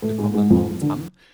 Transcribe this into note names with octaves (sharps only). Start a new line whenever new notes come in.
A2 A3
G#2 G#3
G#2 G#3
F2 F3
D3